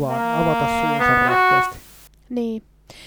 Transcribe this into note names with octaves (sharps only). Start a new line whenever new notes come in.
A#3
B3
F#4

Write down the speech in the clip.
vaan avata suunsa rohkeasti. Niin.